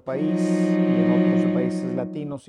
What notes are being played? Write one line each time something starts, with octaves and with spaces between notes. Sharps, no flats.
F3 F#3 D#4